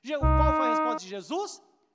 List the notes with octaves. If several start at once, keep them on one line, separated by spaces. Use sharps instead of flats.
C2 D#4